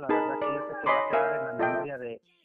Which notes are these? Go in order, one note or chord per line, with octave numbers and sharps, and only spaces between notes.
D#4 G#4 A#4 A5 B5
D5
C#5 D#5 G#5 B5 C6 D6
A#4 E5 F5 G#5
F4 A4 D#5 E5 G5